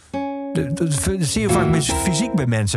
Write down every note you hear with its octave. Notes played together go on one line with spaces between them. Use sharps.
C#4
A2 E3 A#3 F4 F#4
C4 E4 A#4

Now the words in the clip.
Dat zie je vaak bij fysiek bij mensen.